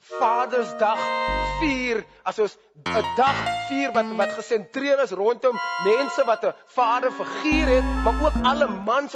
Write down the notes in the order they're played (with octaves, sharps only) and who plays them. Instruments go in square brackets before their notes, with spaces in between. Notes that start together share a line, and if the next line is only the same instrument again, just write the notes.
[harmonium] F#4 A#4 D#5
A#3 D#5
[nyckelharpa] C5 [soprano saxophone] A#5
[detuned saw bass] G1
[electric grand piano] F2
A#5
A1
F5
A3
D#5
[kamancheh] F5 C6 [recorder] B5 [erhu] F6
[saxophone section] G3 C#4
[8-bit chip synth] A1 [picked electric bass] C4
[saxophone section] F4 A4
[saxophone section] C#3 E3 [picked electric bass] A#3